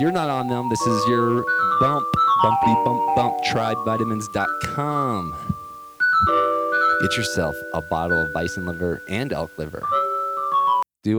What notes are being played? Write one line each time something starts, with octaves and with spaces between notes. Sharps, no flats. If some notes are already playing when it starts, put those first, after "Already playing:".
Already playing: E4 B4 F#5
G5
A#5
A#5
E4 B4 D5 C#6
D6
C#6
F#6
E6
D6
E6
C#6
A#5
G5
D4 F#4 A#4 D5 A#5
A#5
G5
F#5
F#5
G5
F#5
D6
C#6
C#6
D6
F#6
D4 F#4 A#4 D5 E6
D6
F#6
E6
E4 G4 B4 D5 D6
F#6
E6
F#6
D4 G4 B4 F#6
D6
G4 C#5 E6
D6
C#6
B5